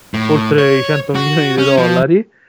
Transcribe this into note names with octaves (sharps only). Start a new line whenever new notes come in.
A2
C#5
F#4
C#4
F3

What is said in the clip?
oltre i 100 milioni di dollari,